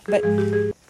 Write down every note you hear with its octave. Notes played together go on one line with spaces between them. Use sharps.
G#4
G#2 F3 G#3 G#4
G4
G#4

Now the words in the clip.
But